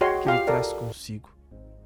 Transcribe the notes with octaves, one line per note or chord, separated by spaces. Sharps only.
F#4 G#4 C#5 D#5 G5 C6
F4 G4 F5
A4 A#4 D5